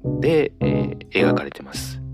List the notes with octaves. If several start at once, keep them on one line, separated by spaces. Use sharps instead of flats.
C#2 B2 G#3 B3 D4
C#2 B2 G#3 B3 D4
B2 G#3 B3 D4